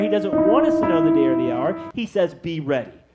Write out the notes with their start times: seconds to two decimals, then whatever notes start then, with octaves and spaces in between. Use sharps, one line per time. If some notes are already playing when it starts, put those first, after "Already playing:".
Already playing: D#4
0.33 D#4
0.38 E4
0.83 E4